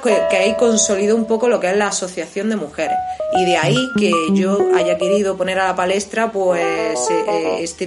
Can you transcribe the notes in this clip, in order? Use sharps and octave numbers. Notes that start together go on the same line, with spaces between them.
D5 E5 B5
F#5
D#5
F#5
D3
F6
G#3
D6
G3
F#4
D#5
D5
C#3
G4
A3
B2
A4
G#3
F#2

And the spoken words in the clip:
que, ahí consolidó un poco lo que es la asociación de mujeres. Y de ahí que yo haya querido poner a la palestra pues eh, eh, este